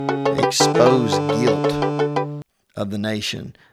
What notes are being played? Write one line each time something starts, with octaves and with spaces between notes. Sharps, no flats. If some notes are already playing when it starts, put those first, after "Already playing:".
Already playing: C#3
F#4 A4
A4 C#5
C#5
G4 B4
D3 G4 B4
E3 A4
D3 G4 B4
G4 B4
A4 C#5
A4 C#5
A4 C#5
G4 B4
F#4 A4
G4 B4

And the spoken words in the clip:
expose guilt of the nation.